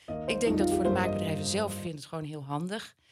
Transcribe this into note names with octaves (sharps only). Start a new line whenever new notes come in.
D#2 D#3 A#3 D#5
C5
F2 D#3 G3 D#4
F4
G4
G2 G3 A#3 C5
D#5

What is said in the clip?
Ik denk dat voor de maakbedrijven zelf vinden het gewoon heel handig.